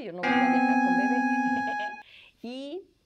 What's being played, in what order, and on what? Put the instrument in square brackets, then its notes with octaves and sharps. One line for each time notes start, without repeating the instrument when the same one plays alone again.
[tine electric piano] B3 C4 [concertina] G#5